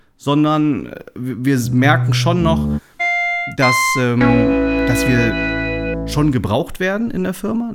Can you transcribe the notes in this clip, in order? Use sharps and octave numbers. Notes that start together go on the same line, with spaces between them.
B2
D2
F5
C6
A1 E3 C#4 B4